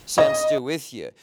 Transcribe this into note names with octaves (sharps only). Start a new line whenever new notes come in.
D#5